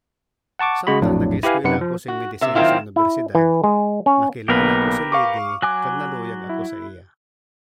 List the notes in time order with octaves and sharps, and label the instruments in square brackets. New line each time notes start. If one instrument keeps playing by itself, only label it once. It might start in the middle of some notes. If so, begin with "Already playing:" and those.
[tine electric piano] F#5 A5 C#6 D6
C#3 G#3 F#4 B5
A#1 F2 A2 F#3 D4
E4 G4 B4 F5 G#5
F#2 C3 D#4 B4 F#5 C#7
F3
[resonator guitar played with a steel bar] F#4
C3 E5
D#3 F#3 A3 C4 E4 F4
[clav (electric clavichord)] E4
E3
G#3
C#4
[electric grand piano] B1 A#3 B3 [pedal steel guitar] G4 A#4 B4
[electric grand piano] F5 C#6 D6
[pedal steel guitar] F#3 G#5 D6 [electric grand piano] F#6
[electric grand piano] E4